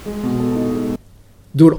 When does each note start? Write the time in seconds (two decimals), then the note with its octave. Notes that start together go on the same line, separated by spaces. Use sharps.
0.06 G#3
0.23 B2
0.40 A4
0.55 D#4
0.73 G#3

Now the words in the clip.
Door